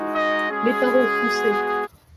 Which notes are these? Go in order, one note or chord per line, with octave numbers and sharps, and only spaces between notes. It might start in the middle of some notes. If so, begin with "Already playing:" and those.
Already playing: G#3 D#4 F#4
D#5
G#3 C#4 F#4 G#4
G#3 B3 F#4